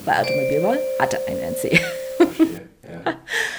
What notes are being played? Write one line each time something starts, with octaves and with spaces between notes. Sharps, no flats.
C5 D5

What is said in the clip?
Weil Automobilbau hatte ein NC. Verstehe, ja.